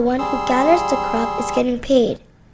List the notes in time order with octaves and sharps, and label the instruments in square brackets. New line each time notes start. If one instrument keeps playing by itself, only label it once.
[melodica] G3 G#4 C6 E6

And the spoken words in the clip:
one who gathers the crop is getting paid.